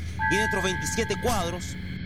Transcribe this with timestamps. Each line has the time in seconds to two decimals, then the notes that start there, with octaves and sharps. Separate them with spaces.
0.19 A5 G6 G#6 B6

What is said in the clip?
Y en estos 27 cuadros